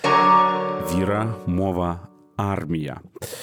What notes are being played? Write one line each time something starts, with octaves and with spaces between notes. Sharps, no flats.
D3 F#3 A#4 C#5 D5 A#5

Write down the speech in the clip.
Віра, мова, армія.